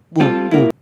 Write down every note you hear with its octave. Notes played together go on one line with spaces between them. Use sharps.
G3 C4 F4 A4
A#3 E4